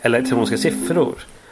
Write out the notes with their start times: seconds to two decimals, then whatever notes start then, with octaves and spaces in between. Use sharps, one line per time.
0.18 C4
0.39 G#3
0.60 G#3
0.81 F4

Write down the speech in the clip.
elektroniska siffror.